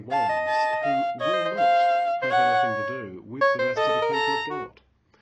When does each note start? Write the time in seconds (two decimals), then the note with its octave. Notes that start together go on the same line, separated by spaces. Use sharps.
0.11 F5 A5
0.29 D#5
0.48 A5
0.84 F5
1.20 C#5 D#5
1.33 C5
1.45 C5
1.58 F5
2.22 C5
2.30 C#5 F#5
3.41 C#5
3.59 C5
3.77 A4 D#5
3.89 A4
4.02 A#4
4.14 A4 A#5
4.50 F#4